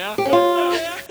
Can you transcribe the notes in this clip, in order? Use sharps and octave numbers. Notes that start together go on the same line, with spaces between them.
G4
C#4
F4